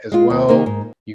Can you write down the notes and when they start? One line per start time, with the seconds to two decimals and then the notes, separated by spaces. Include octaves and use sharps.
0.12 G#3 F4
0.30 D#2
0.49 D#3 A#3 D#4
0.66 G#2